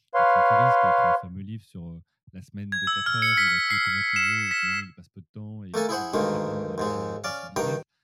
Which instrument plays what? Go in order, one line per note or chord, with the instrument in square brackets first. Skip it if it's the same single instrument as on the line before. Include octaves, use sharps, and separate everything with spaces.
[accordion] B4 C#5 F5 C6
[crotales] G#6
E6
F6
C#7
B6
C7
E7
B6
[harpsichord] A3 A#3 A4 G#5
E4 G#4 C5 F#5
D2 G2 D#3 G#3 A#3
D#2 G#2 G#3
C#4 D5 F5
G2 D#3 G3 G5 A#5